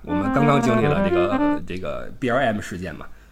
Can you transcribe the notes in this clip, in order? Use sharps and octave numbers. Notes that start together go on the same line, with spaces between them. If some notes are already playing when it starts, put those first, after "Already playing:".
D4
C4
A#3
A#3
A#3
A3
D3
G3
F4
C4
D4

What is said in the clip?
我们刚刚经历了这个这个 B L M 事件嘛。